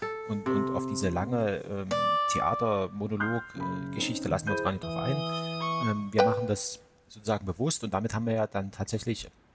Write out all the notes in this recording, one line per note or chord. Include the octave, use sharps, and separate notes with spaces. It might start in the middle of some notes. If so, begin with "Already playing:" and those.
A4
C3
D5
C6 F6 G6 C7
F#1 B5
C4 C#4 D#4
D#3
E4 G#4 C5 B5 G6 D#7
E3 D#6
C#6
B4 G5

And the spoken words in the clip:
und, und auf diese lange ähm, Theater-Monolog-Geschichte lassen wir uns gar nicht drauf ein. Ähm, wir machen das sozusagen bewusst und damit haben wir ja dann tatsächlich